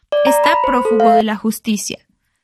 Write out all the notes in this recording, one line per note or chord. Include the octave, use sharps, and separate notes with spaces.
D5
A#5
B5
C5
A4
F5